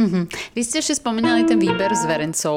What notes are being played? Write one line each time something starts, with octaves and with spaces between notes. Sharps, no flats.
E4
A#3 A#4